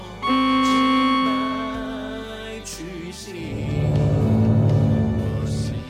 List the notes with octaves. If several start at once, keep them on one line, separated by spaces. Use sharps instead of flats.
C4 C#6
A1 D2 G2